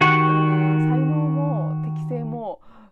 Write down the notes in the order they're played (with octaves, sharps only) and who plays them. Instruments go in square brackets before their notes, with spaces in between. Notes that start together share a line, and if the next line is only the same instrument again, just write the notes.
[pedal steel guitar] D#3 F#4 G4 F#5 C#6